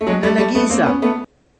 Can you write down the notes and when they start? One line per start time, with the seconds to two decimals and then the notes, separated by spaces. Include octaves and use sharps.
0.01 A3
0.07 F#3 G#3
0.23 G3 A3
0.38 G3 A3
0.55 A3 B3
0.70 A#3 C4
0.86 B3 C#4
1.02 A3 B3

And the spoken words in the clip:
na nag-iisa.